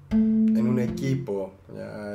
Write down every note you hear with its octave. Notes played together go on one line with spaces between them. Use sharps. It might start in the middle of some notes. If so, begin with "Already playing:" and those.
A3
F3 F4